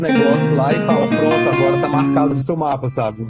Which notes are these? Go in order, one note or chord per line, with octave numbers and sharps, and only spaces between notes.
C4
A#3
C3 D#3
C2 G#3
A#3
A#2 D#4
F4
C#2 F4
C#3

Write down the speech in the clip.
negócios lá e fala, pronto, agora tá marcado no seu mapa, sabe?